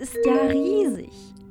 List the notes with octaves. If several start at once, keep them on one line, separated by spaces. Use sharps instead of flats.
A#4
C#4
D#5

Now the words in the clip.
ist ja riesig.